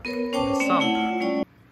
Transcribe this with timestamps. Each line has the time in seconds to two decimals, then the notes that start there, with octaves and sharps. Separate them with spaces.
0.05 B3 A#4 B4 C#5
0.33 C#4 C5 C#5 G5 A5 D6
0.60 A3 C4 C#4 C#5 D5 G5
0.80 A3 E4 F#5
0.95 F4
1.20 G3 A3 C#4 D5 G5